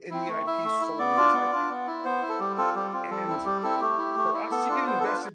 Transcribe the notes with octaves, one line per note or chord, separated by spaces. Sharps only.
C4 E4
A3
E4 E5
A3
E4
B3 D5
D4 F4
B3
D4 F4
B3
E4
B3 C5
E4
A4
G3 G4
C4 F4 A4
G3 G4
C4 F4
G3 A4
C4 E4
G3 G4
C4 E4 A4
A3 G4
E4
A3
E4
B3 A4
D4 F4
B3 C5
A4
D4 F4 B4